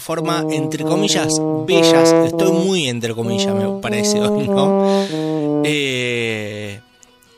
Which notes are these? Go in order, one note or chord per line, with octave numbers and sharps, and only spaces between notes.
D#3
D#3
D#3
E3
E3
G3
G#3
G3
D#3
D3